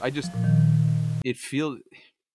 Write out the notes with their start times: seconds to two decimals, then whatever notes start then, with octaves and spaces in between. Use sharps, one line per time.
0.24 F3
0.34 A#2
0.44 D#3